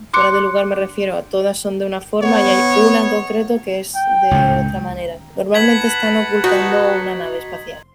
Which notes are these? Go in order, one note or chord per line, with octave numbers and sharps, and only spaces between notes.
C6 D6 F#6 C#7
B3 C#5
G5
C#2 A2
B4 F#5 A5 G#6 B6 F#7
D#4 F#4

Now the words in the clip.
fuera de lugar me refiero a todas son de una forma y hay una en concreto que es de otra manera. Normalmente están ocultando una nave espacial.